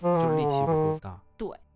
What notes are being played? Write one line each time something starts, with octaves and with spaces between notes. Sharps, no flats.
F3
E3
D#3
D3
C#3
E3
D#3